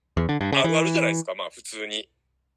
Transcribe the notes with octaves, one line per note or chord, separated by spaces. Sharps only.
E2
D3
G2
C#3
E3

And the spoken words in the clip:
あるあるじゃないですか、まあ普通に。